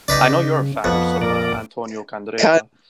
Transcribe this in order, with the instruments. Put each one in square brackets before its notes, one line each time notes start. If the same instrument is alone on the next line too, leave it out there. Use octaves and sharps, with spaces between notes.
[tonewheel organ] C#3 [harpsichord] D#4 B4 D5
[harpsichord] F2 [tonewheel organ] B3 F#5
[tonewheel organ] A#2 A#4 D5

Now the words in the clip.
I know you're a fan of some uh, Antonio Candreva.